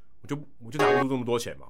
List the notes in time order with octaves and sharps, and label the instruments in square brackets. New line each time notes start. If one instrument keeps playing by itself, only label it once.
[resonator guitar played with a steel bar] D#4 F#4 C#5 [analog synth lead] G#4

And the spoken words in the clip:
我就我就拿不出这么多钱嘛。